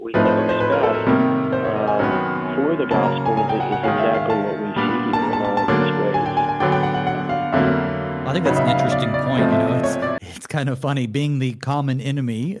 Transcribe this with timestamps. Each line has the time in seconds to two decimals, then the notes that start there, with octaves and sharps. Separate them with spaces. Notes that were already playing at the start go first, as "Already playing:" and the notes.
0.14 A2 F3 A3 C4 D#4 B4
0.25 C5
0.37 C#5
0.49 C5
0.60 B4
0.72 A#4
0.83 A4
0.94 A#4
1.07 C3 D#3 G3 A#3
1.52 C5
1.65 C#5
1.76 D#5
1.87 G#5
1.99 F#2 D#3 F#3 B3
2.91 C#3 F#3 A#3 C#4 A5
3.03 A#5
3.26 G#5
3.37 G#5
3.49 G5
3.60 F#5
3.72 F#5
3.83 D#3 G#3 C#4 F5
3.99 E5
4.14 F5
4.30 A5
4.76 A#2 G3 B3 D4
5.13 A5
5.22 A#5
5.33 A5
5.45 A5
5.57 A5
5.68 D3 F#3 A#3 D4
6.14 G#5
6.26 G5
6.37 G#5
6.49 G#5
6.60 D3 F#3 B3 D4 G5
6.72 G5
6.83 F#5
6.94 F#5
7.07 F#5
7.29 F5
7.53 F2 D3 F#3 A#3 E5
8.45 E2 C#3 F#3 B3 D#4
8.57 E5
8.68 F5
8.80 E5
8.92 D5
9.14 D5
9.37 E2 C3 F3 A3 C4 D#5
9.52 E5
9.67 D#5
9.84 C#5
10.02 D5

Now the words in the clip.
we can expect um, for the gospel is is exactly what we see here in all of these ways. Um, well, I think that's an interesting yeah. point. You know, it's it's kind of funny being the common enemy.